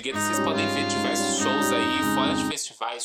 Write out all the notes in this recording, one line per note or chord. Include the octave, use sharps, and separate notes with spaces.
G#2 D#4
G3 C#4
G#2 F4
G3 C#4
G#2
G3 C#4
G#2 D#4
G3 C#4
F2
C#3 G#3
F2